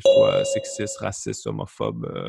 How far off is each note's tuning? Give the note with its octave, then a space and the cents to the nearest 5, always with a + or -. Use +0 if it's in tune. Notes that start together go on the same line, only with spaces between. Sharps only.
C#5 -25